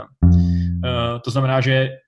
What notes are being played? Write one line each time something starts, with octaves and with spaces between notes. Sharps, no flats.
F2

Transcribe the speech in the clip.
Uh, to znamená, že